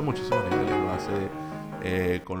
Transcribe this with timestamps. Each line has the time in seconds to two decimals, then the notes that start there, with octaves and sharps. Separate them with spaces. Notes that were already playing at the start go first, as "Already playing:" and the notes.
Already playing: G#2
0.12 F#3
0.31 A#3 B4
0.51 G#2 F#4
0.67 F#4
0.71 G#2 G#4
0.92 D#2
1.12 D#2
1.32 D#3
1.52 G#3
1.72 D#2
1.92 D#2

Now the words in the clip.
a muchísimos niveles. Lo hace eh, con